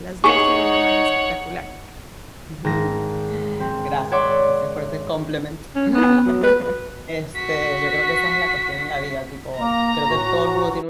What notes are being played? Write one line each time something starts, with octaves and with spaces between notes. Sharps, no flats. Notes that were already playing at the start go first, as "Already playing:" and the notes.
D#4 G#4 C#5 F#5 C#6
G#1 A#6
C4
C#5 D5 E5 F#5 C6 D6
C#4
B3
F#3
B4
F#4 B6
A#3 A#5
A2 F#4 G#5 C#6